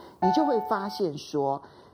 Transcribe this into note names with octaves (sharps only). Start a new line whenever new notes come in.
F#5 A5